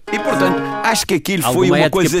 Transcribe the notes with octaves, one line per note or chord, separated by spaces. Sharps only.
G#3 G#4 G#5
D#4 D#5
C#3 C#4 C#5
A#3 A#4
C#3 G#4
G#3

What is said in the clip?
E, portanto, acho que aquilo foi uma coisa...